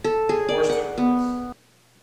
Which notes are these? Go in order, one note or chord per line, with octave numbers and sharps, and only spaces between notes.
A4
G#4
D5
F#5
B3